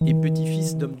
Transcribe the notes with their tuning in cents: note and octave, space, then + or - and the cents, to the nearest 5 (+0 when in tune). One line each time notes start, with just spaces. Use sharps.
D#3 +45